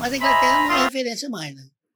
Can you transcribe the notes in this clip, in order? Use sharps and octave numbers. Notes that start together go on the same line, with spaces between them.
C5 D#5 E5 G#5 A#5 B5
G#3 A3 B3 C4 F4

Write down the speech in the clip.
Mas a Inglaterra não é referência mais, né?